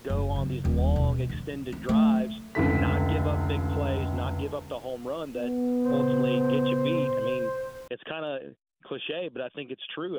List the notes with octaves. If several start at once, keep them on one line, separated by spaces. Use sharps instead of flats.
F#1
C#3
D#1
B2
D3
C4
A3
F1 C#2 D3 E4 A4 B6
B3
A#2 C#3 C5